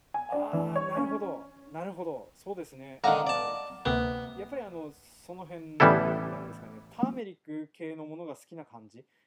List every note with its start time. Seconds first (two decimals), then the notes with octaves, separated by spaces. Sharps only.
0.14 G#5
0.32 D4
0.53 E3
0.76 C#5
0.97 C#4
3.04 D3 D#3 F5 F#5 A#5
3.27 D5 A5
3.85 D2 C3 A#3 B3
5.80 A1 E3 G3 B3 E4 A4